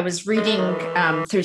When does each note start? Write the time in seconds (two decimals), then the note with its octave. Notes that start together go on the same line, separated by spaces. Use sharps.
0.36 G#3
0.47 A3
0.58 D#3
0.69 E3